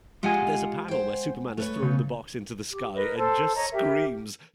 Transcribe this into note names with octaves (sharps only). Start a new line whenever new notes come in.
G#3 F4 G4 D#5 F#5 G#5
C5 G5
A3 B4 C#5
C#3
G4
A#4 B4 D#5
A4 C5 A5
C#5 D#5 A#5
G4 A#4 E5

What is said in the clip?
there's a panel where Superman has thrown the box into the sky and just screams